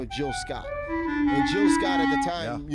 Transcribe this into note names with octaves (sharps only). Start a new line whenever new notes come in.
G5
F#5
C#5
D5
E4
E4
D4
C#4
D4
D4
E4
C#4
C#4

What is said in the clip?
of Jill Scott. And Jill Scott at the time, Yeah.